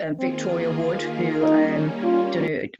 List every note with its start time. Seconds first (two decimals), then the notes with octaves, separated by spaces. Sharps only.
0.19 D#3 A#3 C4 F4 G#4
1.42 G3 A#3 C#4 D#4
2.04 F4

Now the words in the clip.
Victoria Wood, who um, don't know,